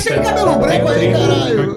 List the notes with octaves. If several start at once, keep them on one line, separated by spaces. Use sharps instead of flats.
D5
D2 C#5 E5
D5 F#5
D2 C#5 E5
B4 D5
A#2 B4 D5
A#4 C#5
A#1 F#4 A#4
E4 G4
F#4
C#3 E4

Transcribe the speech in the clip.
cheio de cabelo branco aí, 30, caralho.